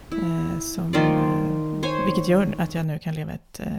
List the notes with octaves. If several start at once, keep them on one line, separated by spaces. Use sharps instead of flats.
E4
D#3 F4 C5 D5
C5 C#5 G#5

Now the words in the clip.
Eh, som, vilket gör att jag nu kan leva ett,